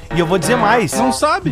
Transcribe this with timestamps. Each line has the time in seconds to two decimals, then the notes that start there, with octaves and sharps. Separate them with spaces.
0.11 A2
0.43 D#3 F#3
0.59 C#3 E3
0.92 C3